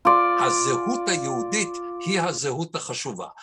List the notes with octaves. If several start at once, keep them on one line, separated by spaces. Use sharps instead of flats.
F4 D5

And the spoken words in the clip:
הזהות היהודית היא הזהות החשובה.